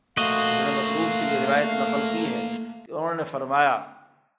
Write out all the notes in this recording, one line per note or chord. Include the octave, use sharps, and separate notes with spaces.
A3 A#3 F#4 C5 D#5 F5